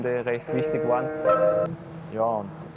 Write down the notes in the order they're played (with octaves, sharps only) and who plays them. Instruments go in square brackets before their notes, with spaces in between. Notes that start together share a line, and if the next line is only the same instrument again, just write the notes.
[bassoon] D#3
[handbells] C5 D#5 E6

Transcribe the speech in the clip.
die recht wichtig waren. Ja, und